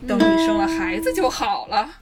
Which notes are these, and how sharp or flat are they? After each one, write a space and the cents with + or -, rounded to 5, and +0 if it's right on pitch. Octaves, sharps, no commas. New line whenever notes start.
E4 -15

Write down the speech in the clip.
等你生了孩子就好了。